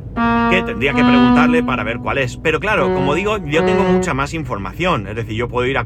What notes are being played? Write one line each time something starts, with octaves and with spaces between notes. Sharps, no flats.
A#3
B3
F#3
F#3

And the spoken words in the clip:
que tendría que preguntarle para ver cuál es. Pero claro, como digo, yo tengo mucha más información, es decir, yo puedo ir a